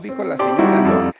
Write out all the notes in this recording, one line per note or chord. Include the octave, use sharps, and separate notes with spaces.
C4
C4 G4 D5 A5 C6
G3 D#4 E4 F#4
F2 A4 D5